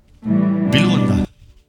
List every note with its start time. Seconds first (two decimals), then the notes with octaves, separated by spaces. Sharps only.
0.23 A2 E3 G3 A3
0.66 B2 G3 D4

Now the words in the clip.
విలువ ఉందా?